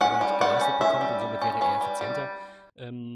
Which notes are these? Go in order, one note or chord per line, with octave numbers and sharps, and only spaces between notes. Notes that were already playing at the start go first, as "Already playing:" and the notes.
C#4 F#5
G3
G3 F#5
C#4
C#4 E5
G3
G3
C#4
C#4 B4
G3
G3